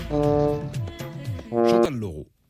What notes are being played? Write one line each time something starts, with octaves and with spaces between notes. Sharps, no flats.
D3
A#2